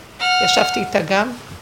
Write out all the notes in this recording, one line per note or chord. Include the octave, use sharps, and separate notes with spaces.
F#5 F6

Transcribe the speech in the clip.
וישבתי איתה גם,